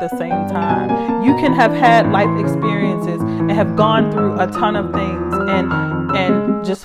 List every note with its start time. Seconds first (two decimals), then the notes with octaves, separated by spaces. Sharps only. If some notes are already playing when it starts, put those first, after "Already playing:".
Already playing: F#5
0.12 B3
0.31 G2 G5
0.50 G3
0.62 A5
0.69 B2 G#5
0.89 A#3 G#5
1.08 A#3 A5
1.28 B2 A#5
1.43 A#5
1.46 E3 B5
1.66 D4
1.85 E3 C6
2.04 A2
2.24 E3 C6
2.43 C#3
2.62 E3 C#6
2.82 G#3
3.01 E3
3.20 A2
3.40 E3
3.59 A2
3.78 D#3 D#6
3.97 G#3
4.17 G#2 E6
4.36 G#2
4.55 F3 D#6
4.74 E2
4.93 E2 D#6
5.14 F3
5.33 G3 E6
5.40 F6
5.48 F2 E6
5.71 D#3 F6
5.91 F2
6.09 C#3 E6
6.29 G#3
6.48 G#3